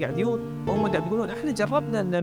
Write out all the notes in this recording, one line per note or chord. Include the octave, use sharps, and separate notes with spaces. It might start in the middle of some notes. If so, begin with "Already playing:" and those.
Already playing: C3
A#3
D3
A3 A4
G#4
A4
C#3
A#3
D3
A#3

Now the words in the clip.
قاعدين هم قاعد يقولون إحنا جربنا إن